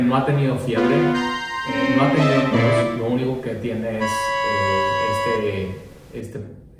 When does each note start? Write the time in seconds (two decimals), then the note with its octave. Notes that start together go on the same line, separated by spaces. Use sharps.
0.76 B3 F4
1.14 A#5 C6 G6
1.68 C4 C#4
2.15 D#5 E5 A5
2.52 A#2 E4 D5
4.00 C#5 B5